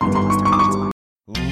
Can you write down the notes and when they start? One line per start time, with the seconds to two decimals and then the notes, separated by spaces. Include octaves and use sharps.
0.01 G1 G2 D#3 C6
0.15 C6
0.30 C#6
0.45 C#6
0.52 D6
0.59 C#6